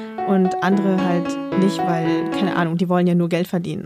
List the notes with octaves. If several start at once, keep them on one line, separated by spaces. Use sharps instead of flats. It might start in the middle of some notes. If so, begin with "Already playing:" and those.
Already playing: A3
F#4
F#4
E3
C#4
C#4
E3
F#4
E3
C#4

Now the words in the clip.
und andere halt nicht, weil, keine Ahnung, die wollen ja nur Geld verdienen.